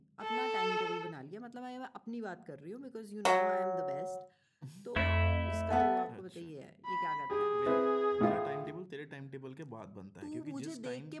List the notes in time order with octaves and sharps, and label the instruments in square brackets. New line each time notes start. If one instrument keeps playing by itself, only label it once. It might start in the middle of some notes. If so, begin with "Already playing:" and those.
[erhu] A4
[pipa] F#3
[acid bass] F2 [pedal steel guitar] A3 E4
[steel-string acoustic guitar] B3 E5 G#5 [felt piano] A4 F#5 A5
[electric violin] B5
[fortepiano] G4 [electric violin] G#4
[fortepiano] C4 E4 B4
A2 F4